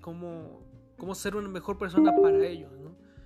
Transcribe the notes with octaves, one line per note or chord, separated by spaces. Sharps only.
D#4
F5
G4